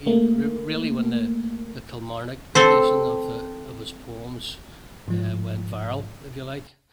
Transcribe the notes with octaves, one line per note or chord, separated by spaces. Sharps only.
A3 A#3
C4 A4 C5
G#2 F3